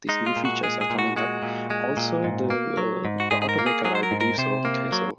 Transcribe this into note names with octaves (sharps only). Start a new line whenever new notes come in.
G#3 D#4
F4
A#2
F#4
G#3 G#4
G#4
A#2
F#4
G#3 F#4
A#2
G#3
A#2
G#2
A#3
F#3
G#2
F#4
G#2 G#4
G#4
A#4
A#3
G#4
F#3 G#4
C5
A#4
G#2
A#4
C3 C5
A#3
F#3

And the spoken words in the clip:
these new features are coming up, also the uh, the automaker, I believe so. Okay, so